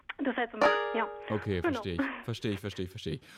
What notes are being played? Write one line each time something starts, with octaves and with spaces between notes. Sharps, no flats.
G#4 A#4 D5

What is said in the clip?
das halt so mache. Ja. okay, Genau. verstehe ich, verstehe ich, verstehe ich, verstehe ich.